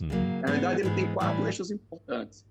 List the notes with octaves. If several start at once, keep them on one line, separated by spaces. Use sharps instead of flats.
C#3 F#3 A#3
G#2 E3 G#3 B3
G#2 E3 G#3 B3
A2 E3 G3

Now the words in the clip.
Uhum. Na realidade, ele tem quatro eixos importantes.